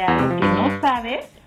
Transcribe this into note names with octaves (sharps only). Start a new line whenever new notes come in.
E2
C3
F3
G2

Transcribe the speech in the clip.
algo que no sabes.